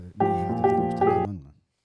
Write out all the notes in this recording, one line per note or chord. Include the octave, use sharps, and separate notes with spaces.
F3 G4
A#2
G4
F3
G4
A#2 G#4